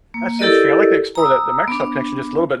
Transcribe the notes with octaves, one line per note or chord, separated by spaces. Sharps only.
A#3
E4 G4 A4 A#4 D5 D#5
A#5 D#6 E6
B3 D4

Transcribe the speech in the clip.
That's interesting. I'd like to explore that the Microsoft connection just a little bit.